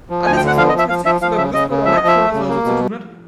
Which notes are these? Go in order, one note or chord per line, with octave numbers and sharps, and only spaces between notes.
F3
D2 G#5
G5
D3 F#5
F3 F5
D#5
F3
E5
F3 F5
F3 E5
F3 F5
C#3 E5
C#3 D#5
C#3
F3 E5
D#5
F3 E5
A3
C#3
A#3
B2